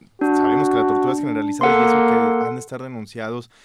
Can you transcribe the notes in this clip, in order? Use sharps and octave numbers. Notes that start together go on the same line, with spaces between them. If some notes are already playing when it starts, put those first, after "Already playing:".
D4 F#4
A#3 A4 F#5 C6